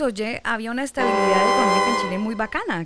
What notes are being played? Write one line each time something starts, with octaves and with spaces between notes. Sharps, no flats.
G#2 G3 B4 C6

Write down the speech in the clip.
o Y, había una estabilidad económica en Chile muy bacana,